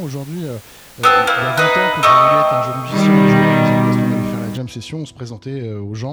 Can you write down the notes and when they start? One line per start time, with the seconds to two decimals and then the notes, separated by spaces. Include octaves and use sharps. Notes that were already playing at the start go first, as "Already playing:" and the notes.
1.03 B3 C4 A5
1.27 A#3 E4
1.57 D#4 B4
2.03 A3 C4 D#5 C#6
2.91 D#3 G3
3.24 B2